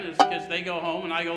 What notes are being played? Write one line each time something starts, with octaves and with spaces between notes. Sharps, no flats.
G3 F#5 G5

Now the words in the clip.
is because they go home and I go